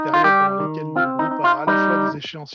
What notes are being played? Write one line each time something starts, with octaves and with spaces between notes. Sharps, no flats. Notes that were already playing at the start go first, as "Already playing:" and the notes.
Already playing: D#4
F4
G3 G4
D#3
C4 F4
D#4
D#4
F4
G3 D#4